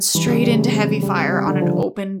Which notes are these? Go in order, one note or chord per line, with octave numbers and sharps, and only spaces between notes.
E3 G3
C#3
G3
C#3 G3
A3
C4
F3
G3
C4
G3
D3 F3
F3